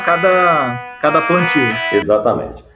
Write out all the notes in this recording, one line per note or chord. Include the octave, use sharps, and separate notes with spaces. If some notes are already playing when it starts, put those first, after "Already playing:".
Already playing: B3
A#3
B3
E4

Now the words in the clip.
cada, cada plantio. Exatamente.